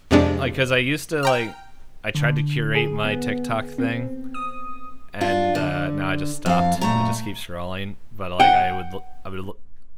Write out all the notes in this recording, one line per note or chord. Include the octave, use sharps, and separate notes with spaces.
F2 C3 G#3 D4
G5 A#5 F6
D3
G#4
B3
C4
D#6
D4 F4
D3
F2 F5
A#2 A3 A#5
F#5 G5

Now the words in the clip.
like cuz I used to like I tried to curate my TikTok thing and uh now I just stopped. I just keep scrolling, but like I would look, I would look,